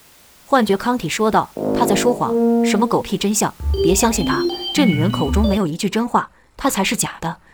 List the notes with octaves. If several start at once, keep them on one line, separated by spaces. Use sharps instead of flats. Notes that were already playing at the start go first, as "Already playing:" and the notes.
G#1
A#3
D2
G4
A#1
G#1
C4
F4
G5
F#3
B2
B3
D2
D5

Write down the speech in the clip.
幻觉康体说道：“他在说谎，什么狗屁真相？别相信他，这女人口中没有一句真话，她才是假的。